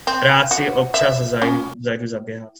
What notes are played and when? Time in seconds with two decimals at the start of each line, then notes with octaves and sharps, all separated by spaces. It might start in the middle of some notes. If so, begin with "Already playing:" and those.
0.07 C4
0.51 F#4
0.94 E5
1.42 C#4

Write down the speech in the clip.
rád si občas zajdu, zajdu zaběhat.